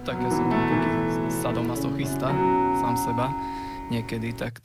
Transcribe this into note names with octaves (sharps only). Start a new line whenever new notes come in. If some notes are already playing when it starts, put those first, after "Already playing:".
Already playing: B2
F#3
B3
E3
B2
A3
A2 E3
F#3
A2
E4
C#3
F#2
B2 F#3